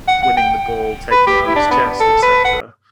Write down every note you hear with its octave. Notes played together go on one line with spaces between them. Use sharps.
F#5
F#5
G5
B4
G4
E4
D4
B3
A4
B4
F#5